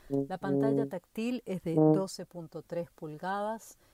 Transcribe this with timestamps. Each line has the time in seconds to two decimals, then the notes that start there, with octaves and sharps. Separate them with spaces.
0.11 C#3
0.44 C#3
1.75 D#3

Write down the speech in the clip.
La pantalla táctil es de 12.3 pulgadas,